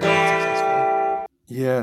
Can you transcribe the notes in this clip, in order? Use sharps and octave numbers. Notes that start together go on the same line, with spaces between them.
E3 G3 A3